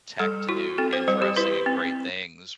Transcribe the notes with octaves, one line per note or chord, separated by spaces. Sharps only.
G3 A4
E4 F#4
C4 A4
C5
G3 C5
G4
E4 B4
C4